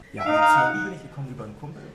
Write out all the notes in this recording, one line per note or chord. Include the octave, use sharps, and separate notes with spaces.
E5
D#4 F5
F5
F#5